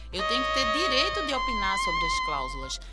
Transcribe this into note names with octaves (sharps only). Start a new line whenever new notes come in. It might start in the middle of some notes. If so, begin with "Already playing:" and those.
C#5 D#5
C6